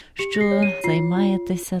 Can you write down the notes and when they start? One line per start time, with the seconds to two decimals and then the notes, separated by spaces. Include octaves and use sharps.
0.19 G4 C#7
0.35 A#6
0.41 C7
0.51 C#5
0.63 D#7
0.84 F4 C7
1.17 F4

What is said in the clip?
що займаєтеся